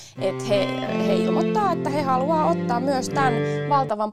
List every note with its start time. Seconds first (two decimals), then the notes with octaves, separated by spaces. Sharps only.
0.17 C3
0.53 C4
0.89 F3 A3
1.62 C3 F3
1.98 A2
2.35 G2
3.08 D3